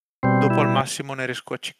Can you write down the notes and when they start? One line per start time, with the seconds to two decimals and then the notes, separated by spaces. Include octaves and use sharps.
0.23 B2 G3 C4
0.50 E4